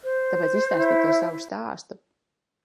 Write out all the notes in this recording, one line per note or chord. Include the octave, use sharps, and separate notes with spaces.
C5
E4